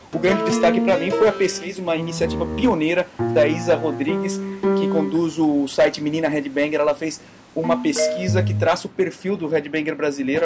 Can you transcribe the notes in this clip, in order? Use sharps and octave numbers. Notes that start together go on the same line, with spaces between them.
D#2
A3 D#4 E4
A#3 F4
C#4
E4 A#4
G3
E3
D#2
A#2
G3
G3
B3
A#4 D#5
G#2